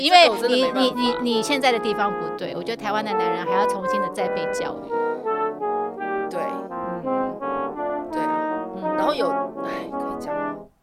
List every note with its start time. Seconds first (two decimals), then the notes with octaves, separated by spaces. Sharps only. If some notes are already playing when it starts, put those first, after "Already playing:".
0.23 G#2 F3 G#3 B3 A#4
0.59 G2 D#3 G#3 B3 C5
0.95 B1 A2 E3 B4
1.30 D2 C#3 E3 A3 A4
1.66 G#2 F3 A#3 G#4
2.02 G#2 F3 A#3
2.38 F2 C#3 E3
2.74 E2 C#3 E3
3.10 A1 A2 F#3 A#3 A4
3.45 F2 D3 G3 A#3 B4
3.81 G2 D3 F#3 C5
4.16 A#1 G#2 D#3 G3 B4
4.53 F#2 D#3 G3 A#3
4.89 G#1 F#2 D#3 G#3 B3 A#4
5.24 F2 D3 F#3 A3 A4
5.60 B1 B2 F#3 A#3 G#4
5.96 G#1 F#2 D#3 G3 A#3 G4
6.32 F#2 D#3 G3 A#3 C#4
6.68 A2 F3 A#3 C4
7.03 E2 B2 G#3 C4
7.39 G#1 G2 D3 G3 A#3 C#4
7.75 F2 D3 F3 A3 D4
8.11 D#2 D3 F3 A#3 D#4
8.46 A2 F#3 A#3
8.82 F#2 C#3 F3 D#4
9.18 D2 C3 F3 A3 C#4
9.54 C2 C3 F3 G#3 B3 C#4
9.90 E2 B2 G#3 B3 C#4
10.26 E2 C3 E3 G#3 D4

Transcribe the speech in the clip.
因为你你你你现在的地方不对，我觉得台湾。的男人还要重新的再被教育，对，嗯，对啊，嗯，然后有，哎，可以讲吗？